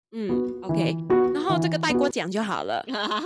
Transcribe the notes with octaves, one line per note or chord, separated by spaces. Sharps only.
B3 F#4
E3
B3 F#4
E3
B3 F#4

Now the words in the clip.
嗯，OK，然后这个带过奖就好了。